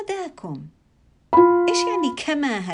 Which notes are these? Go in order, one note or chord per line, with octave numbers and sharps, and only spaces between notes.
F4 B5